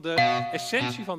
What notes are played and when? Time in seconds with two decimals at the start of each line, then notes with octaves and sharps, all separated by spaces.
0.18 B2 F5
0.81 B2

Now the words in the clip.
de essentie van